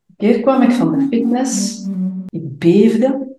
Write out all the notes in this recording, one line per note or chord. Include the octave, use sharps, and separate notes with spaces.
C#4
B3
C#4
A#3
G3
G3
F#3